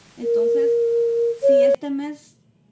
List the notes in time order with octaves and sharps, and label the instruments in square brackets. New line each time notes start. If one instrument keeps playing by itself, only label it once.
[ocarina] A#4
C#5